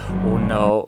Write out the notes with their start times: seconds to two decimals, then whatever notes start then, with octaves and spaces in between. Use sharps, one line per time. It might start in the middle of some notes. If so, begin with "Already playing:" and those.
Already playing: G1
0.09 F#3
0.27 B2 F#3
0.45 G3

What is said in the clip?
Un